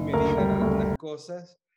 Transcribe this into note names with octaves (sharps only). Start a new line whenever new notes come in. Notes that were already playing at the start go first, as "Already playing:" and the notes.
Already playing: F#1
D2 A#4
G3
D2